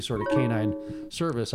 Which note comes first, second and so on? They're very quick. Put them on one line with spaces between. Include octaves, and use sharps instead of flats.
G4 F4 C#5 D#4 G#4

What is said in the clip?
sort of canine service.